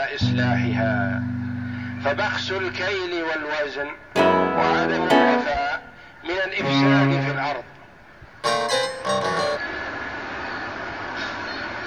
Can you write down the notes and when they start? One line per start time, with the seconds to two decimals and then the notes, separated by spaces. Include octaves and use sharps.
0.21 G2 B2
4.16 F#2 G#3 B3 E4
4.54 E2
5.10 A3 B3 C#4
6.61 C#3
8.44 A#2 D#3 A3 F4 G5 A#5
8.69 C4 B4 C5 G#5 B5 C6
8.83 C6
9.05 C2 G2 A#5
9.22 F#2 E3
9.37 A2 D4